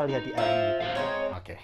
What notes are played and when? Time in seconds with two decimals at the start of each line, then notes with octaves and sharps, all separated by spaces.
0.09 D#4
0.38 F4 C5 E5 F5
0.81 B4 C5 F5
0.95 G#3 C4 D#4 C#5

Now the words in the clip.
lihat di LNYT ini Oke,